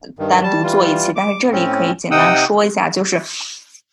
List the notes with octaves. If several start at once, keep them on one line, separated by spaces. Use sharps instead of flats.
G2 D#3
G3 A5
E3 G3 F4
D6
A2 C4 C#4
C3 D#4 F#5 G5 D#6 E6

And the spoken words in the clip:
单独做一期，但是这里可以简单说一下，就是，